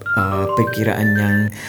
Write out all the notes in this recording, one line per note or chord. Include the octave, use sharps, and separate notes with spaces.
F6
E6
G4 D5 D6
C6
G6
A6
G6
A6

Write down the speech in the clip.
uh, perkiraan yang